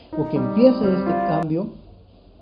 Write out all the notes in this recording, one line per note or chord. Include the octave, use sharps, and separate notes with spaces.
D#4
G3
C4
G3
F4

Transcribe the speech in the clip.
o que empiece este cambio,